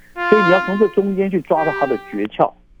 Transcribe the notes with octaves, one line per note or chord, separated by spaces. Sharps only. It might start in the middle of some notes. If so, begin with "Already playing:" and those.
F4
G4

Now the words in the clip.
所以你要从这中间去抓到他的诀窍